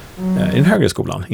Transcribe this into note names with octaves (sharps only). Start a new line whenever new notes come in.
F#3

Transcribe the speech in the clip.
i den högre skolan, Mm.